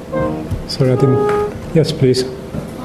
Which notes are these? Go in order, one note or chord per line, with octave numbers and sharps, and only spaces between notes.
D#2 D#3 A#3 C5
D#2 D3 G3 A#3 G#4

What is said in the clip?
Sorry, I didn't. Yes, please.